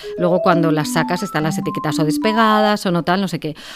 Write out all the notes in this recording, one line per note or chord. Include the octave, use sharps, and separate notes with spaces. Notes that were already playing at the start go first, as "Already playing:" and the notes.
G#4
D#5
E5
D4
B3
A5
E6
G3
C6
D4
B5
G5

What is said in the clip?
luego cuando las sacas están las etiquetas o despegadas o no tal, no sé qué.